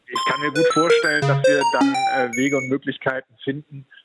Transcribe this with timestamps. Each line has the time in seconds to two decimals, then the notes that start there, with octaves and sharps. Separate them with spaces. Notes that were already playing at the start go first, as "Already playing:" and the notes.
0.15 C6
0.55 B4
0.70 E6
0.90 A#4
1.03 G6
1.22 C#3
1.44 C5
1.61 A#5
1.81 C#4
1.94 G5
2.33 C#7